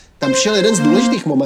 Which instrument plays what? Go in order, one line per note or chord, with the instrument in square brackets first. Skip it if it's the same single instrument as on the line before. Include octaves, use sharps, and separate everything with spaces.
[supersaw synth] C5
[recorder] A#3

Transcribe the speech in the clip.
tam přišel jeden z důležitých